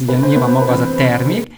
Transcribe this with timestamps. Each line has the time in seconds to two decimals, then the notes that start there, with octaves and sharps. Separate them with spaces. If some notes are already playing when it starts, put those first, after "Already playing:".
0.08 D2 B4
0.23 C5
0.36 D2 B3 B4
0.61 B4
0.68 E3 C4 C5
0.99 C#3
1.28 G#3